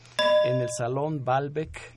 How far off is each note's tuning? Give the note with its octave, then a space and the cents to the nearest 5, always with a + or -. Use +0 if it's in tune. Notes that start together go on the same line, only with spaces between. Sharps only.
D#5 -35 B5 +25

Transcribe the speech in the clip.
en el Salón Balbec